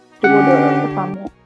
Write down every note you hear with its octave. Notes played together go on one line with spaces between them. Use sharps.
D3 C#4 G4 F#5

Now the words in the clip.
多的方面